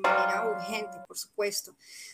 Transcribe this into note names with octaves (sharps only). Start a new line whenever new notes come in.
F#3 G3 F4